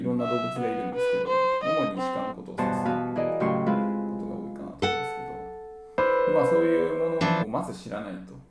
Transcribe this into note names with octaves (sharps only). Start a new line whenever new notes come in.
E5
B3
B4
C5
D#5
C4
E2 G2 B2 C5 A5 C#6
E3 B3 F#4 B4 F5
E3 G#4 A#4 D5 D#5
A2 C#3 F#3 G4 C6 C#6
G#3 C4 E4 F4 B4
A4 F#5
E4 B4 C5 D5
E3 F3 D4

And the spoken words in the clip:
いろんな動物がいるんですけど主に鹿のことを指すことが多いかなと思いますけど。でまあそういうものをまず知らないと。